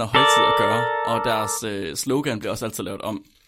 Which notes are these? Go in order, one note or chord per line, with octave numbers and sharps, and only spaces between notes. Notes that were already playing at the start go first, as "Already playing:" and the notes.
A4 A#4 D5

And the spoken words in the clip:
her højtid at gøre. Og deres øh, slogan bliver også altid lavet om.